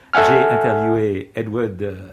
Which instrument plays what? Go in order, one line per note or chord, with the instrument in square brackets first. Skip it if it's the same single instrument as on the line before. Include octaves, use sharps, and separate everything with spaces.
[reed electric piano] A4 E5 F#5 G#5 F6